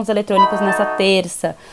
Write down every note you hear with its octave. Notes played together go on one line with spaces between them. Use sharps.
A3 D#4 F#4 B5
A5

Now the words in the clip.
os eletrônicos nessa terça,